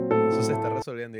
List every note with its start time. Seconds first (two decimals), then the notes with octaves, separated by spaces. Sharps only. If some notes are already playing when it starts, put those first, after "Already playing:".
Already playing: A#2 F#3 C4
0.10 A2 A4
0.32 A2
0.53 A3